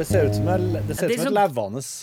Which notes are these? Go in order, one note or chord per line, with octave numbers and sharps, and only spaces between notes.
G#2